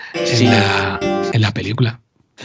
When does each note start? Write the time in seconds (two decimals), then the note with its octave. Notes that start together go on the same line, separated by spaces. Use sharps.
0.14 E3 F3 D4
0.45 G3 G4 G#4 F5 G5
1.02 G3 D4 F4 G4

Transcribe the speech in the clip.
en, la, en la película.